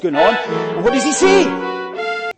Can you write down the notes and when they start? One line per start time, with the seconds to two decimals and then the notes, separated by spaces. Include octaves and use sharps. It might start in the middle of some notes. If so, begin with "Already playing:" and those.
0.15 A#4 B4 E5 F#5 G#5 A5
0.48 D#3 E3 F#3 A3 G#4 A4
0.86 C#5 G5
1.19 F#3 C#4 A#4 B4
1.60 F#4 B4
1.94 A4 F5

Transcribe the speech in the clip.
going on, and what does he say?